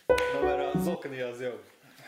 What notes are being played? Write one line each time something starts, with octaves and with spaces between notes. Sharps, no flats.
B4
F#4
F#3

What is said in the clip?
Na mert a zokni az jobb.